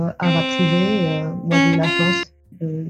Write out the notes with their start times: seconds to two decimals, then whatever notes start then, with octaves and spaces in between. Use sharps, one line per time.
0.23 C4
1.51 C#4
1.83 F4